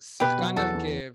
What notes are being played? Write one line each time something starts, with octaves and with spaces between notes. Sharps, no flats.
B2 G4 B4
F#3
E2 F#4 A4
E2